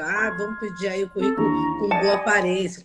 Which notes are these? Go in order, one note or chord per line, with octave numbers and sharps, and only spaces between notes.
C6 F6 G#6
C4 A4
D#2 E3 D4 A#5 C#6
G4 D5 D#5 G#5 A5 C#7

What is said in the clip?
Ah, vamos pedir aí o currículo com boa aparência.